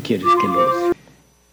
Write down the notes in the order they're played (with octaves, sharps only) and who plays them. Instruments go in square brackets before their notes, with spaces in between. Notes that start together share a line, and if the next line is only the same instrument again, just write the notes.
[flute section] F4 D6
F4 C6
D6
C5
F4